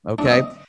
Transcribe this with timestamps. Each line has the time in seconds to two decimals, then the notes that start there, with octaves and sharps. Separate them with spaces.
0.18 D4
0.25 C4
0.32 D#5